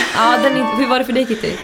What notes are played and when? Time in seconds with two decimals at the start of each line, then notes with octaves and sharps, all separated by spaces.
0.21 D#4 D5
0.60 A5 C#6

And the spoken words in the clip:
Ja, den är inte... Hur var det för dig Kitty?